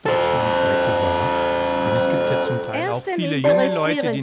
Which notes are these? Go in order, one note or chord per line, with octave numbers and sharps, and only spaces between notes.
A4 C5
G4 D5 A5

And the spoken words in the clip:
Deutschland heute wahr? Denn es gibt ja zum Teil Erst auch viele junge Leute, die